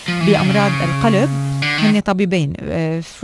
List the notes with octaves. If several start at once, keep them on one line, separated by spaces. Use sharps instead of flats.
F3
E3
D#3
C#3
D3
D#3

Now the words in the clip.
بأمراض القلب هن طبيبين آه،